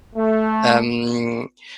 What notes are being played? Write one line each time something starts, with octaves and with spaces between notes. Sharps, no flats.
A3